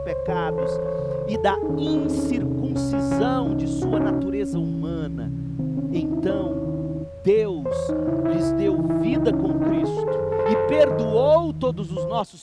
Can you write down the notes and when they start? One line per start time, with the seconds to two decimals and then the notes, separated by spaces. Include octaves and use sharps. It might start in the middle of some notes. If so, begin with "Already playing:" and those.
Already playing: C#2 C#5
0.10 C5
0.28 E3 A4
0.45 A4
0.58 C5
0.62 C#2 C#5
0.86 C#5
0.99 C#3
1.10 C5
1.34 E2 A4
1.51 G#4
1.63 D#4
1.69 D#3 C#4
1.87 D#4
1.97 C#4
2.05 E2 C4
2.18 C#4
2.41 C3
2.75 C2 C#4
2.93 C#4
3.11 E3 C#4
3.46 C2 D#4
3.82 C3 F#4
3.93 D#4
4.00 C#4
4.18 C#2
4.53 E3
4.88 C#2
5.23 C3
5.59 D#3 C4
5.77 C#4
5.95 D#2 D#4
6.12 E4
6.30 D#2 C#5
6.65 D#3
7.01 E2
7.36 E3
7.65 C5
7.71 E2 C#5
7.89 D#4
8.07 C#3 E4
8.25 E4
8.43 C#2 E4
8.67 D#4
8.78 E3
8.90 E4
9.13 C#2 D#4
9.31 C#4
9.49 C#3 D#4
9.62 D#4
9.67 E4
9.84 D#3 G#4
9.97 A4
10.08 C5
10.19 F#2
10.32 A4
10.39 C5
10.46 A4
10.54 F#2 C5
10.73 C5
10.91 D#3 D#5
11.26 E2
11.62 E3
11.97 C5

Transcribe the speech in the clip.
pecados e da incircuncisão de sua natureza humana. Então, Deus lhes deu vida com Cristo e perdoou todos os nossos